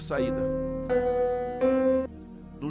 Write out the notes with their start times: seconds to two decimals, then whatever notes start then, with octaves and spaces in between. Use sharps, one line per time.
0.16 C4
0.89 B3
1.61 C4